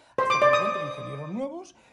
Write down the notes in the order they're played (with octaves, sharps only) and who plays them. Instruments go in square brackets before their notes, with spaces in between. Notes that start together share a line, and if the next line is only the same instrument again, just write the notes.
[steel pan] C5
D6
D5
D#6